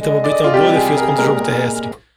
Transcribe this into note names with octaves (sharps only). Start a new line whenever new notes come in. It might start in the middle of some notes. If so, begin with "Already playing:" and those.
Already playing: D3 G#3 D#5
D#5
D5
D#5
F4
C3 G3 G4
G#4
A#4
A#2 G#3 A#4